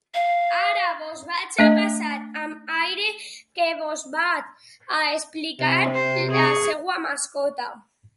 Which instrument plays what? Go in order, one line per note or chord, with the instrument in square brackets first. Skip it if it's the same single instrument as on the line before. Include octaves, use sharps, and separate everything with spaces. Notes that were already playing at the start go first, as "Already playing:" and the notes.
[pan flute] F5
[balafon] A3 D4 D#5
[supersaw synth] C3
[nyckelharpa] C5
G#4 C#6